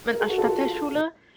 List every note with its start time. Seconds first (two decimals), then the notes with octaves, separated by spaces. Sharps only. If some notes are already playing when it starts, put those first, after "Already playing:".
0.10 A#4
0.20 A4
0.29 F#4
0.38 F4 A4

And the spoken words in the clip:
mit einer Stadtteilschule.